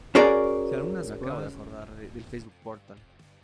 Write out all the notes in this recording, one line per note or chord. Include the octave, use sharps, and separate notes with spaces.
C#4 F#4 G#4 A#4 D5